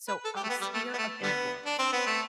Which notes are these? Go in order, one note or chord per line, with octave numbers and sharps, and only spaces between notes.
B4
A4
G4
A3
B3
G3
A3
B3
A3
D3 G3 B3
D4
C4
B3
A3